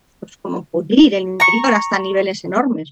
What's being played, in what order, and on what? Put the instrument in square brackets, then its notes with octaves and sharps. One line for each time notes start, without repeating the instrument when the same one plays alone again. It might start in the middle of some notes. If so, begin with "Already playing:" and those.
[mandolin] A#5 C#6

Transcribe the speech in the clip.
pues, como pudrir el interior hasta niveles enormes.